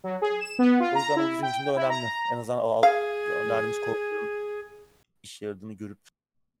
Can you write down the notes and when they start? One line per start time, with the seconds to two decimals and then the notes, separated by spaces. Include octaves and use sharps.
0.04 F#3
0.22 G#4
0.41 E7
0.59 B3
0.80 F4
0.95 A#5
1.16 E4
1.43 G5
1.76 E4
1.90 A#5
2.83 G#4 F5